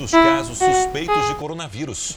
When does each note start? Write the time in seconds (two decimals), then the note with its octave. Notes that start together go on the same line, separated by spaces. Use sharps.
0.13 E4
0.61 F#4
1.08 G#4